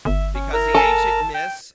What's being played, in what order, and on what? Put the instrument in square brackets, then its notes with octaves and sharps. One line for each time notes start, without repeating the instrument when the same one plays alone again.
[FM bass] G1 [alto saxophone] E5
[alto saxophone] C#4
[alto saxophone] E4 [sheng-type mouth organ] A#4
[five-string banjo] A4 G#5 [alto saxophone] A5
[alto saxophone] G5